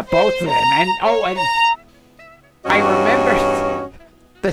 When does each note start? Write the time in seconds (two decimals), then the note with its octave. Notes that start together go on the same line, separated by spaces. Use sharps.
0.10 C5
0.48 A#5
1.05 C#5
1.38 A#5
2.65 E2 G2 C#4 F#4 C#5 D#5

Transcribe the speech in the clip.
both of them. And, oh, and I remember the